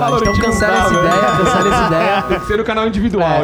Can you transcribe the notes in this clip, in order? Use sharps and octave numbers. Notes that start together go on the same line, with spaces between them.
C#6
B6
B6
F#6
C#6
C#6
D#6
D#6
D#6
D#6